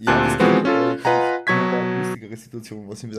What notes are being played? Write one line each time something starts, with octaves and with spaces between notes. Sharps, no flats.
D2 A#2 C4 G4 A5 F#6
E3 F3 G#3 B3 C4 F#4
C#4 F4 A4
F4 B4 D#5 F#5 G#5 A#5
B2 F#3 C#6 G#6 B6